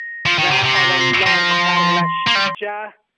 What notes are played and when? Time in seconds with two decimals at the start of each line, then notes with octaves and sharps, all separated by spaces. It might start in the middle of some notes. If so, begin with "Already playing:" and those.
Already playing: A#6
0.26 F3
0.38 D#3
0.51 C3
0.64 C3 C7
0.76 A#6
1.01 C7
1.26 F3 A#6
1.51 C6
1.77 C6
2.27 A#3
2.35 G3